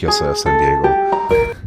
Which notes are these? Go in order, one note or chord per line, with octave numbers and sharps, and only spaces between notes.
G#4
A4
G4
A#5
A#4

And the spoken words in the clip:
yourself, San Diego.